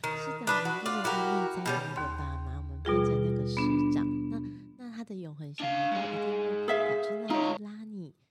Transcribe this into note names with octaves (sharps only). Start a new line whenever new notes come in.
D#3
D4 B4 D#5
F#4
F4 D5
E4 F#4 G4 A#4
B2 G3 C#4
D#2 C6
B2 G3 F4 G#4
B3 D4
D4 F5
G#2 G#3
G#4 E5 F5
D#4 F4 C#5